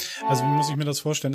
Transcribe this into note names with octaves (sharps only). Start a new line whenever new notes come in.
A3 C#4 F#4 A5